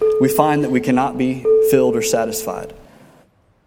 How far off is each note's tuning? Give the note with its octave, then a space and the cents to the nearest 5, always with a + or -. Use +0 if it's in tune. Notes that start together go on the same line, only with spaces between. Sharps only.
A4 -30
A4 -5